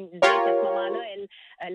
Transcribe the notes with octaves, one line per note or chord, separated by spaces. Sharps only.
F4 G4 A#4 C#5